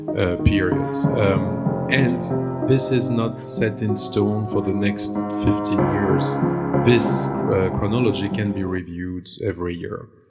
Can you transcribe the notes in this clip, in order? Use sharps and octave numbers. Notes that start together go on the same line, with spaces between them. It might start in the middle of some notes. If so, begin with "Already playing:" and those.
Already playing: D#3 G#3
D#4
D#3
C#3
F1
F1
F1
F3
C3
D#4
C3
C4
F#3
F#4
F#4
G#2
G#2
G#2
G#2
C#2
C#3
F3
C#2
C2
C3
C2
C3
F#3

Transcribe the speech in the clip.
uh, periods. Um, and this is not set in stone for the next 15 years this uh, chronology can be reviewed every year.